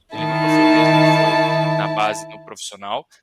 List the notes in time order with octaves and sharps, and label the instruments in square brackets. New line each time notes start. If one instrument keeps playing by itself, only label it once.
[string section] D#3 [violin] E4 A5